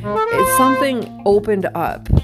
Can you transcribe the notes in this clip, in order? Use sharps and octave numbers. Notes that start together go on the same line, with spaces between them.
G#3
A4
A#4
C5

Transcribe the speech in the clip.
it's something opened up